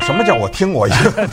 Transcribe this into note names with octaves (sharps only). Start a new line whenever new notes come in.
F4